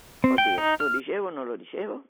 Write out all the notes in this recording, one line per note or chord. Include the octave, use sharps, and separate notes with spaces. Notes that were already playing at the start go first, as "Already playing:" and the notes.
C4
G5
D#4
F6